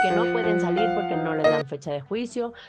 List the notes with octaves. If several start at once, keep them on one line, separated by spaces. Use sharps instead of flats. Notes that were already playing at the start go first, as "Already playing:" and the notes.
Already playing: F#5
F3
F3
F3 F5
D#4
A#3 D#5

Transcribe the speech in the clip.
que no pueden salir porque no les dan fecha de juicio,